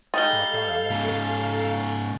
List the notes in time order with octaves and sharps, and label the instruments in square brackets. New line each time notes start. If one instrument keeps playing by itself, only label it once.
[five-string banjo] G3 G#3 D#4 [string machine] A4 F5 [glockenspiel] A6 G7
[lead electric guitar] G#2 C#3